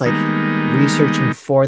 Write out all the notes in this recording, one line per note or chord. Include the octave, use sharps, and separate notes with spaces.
D#3 G3 G#3 A#3 B3 D#4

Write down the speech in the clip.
like researching for